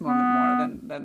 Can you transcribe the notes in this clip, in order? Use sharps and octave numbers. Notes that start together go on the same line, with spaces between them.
B3